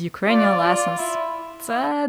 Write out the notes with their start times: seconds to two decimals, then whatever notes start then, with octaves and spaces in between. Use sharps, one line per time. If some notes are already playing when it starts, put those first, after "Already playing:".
0.29 F4 D5
0.64 F4
0.98 E4
1.68 E4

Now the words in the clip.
Ukrainian Lessons. Це